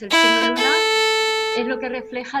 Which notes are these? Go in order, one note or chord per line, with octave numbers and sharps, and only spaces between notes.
E4
A4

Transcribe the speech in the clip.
el signo lunar, es lo que refleja